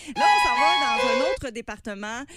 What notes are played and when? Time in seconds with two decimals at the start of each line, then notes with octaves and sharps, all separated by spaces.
0.16 G#5 B5
0.55 G#5 C#6
0.96 B4 C5